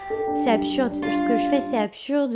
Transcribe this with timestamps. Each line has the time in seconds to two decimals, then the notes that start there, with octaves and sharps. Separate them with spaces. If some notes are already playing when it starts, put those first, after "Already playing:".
Already playing: G4
0.10 A4
0.27 D4
0.47 G3
0.65 G3
0.84 D4
1.02 D4 F4
1.20 G3
1.40 D4
1.58 D4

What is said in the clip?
c'est absurde. Ce que je fais, c'est absurde.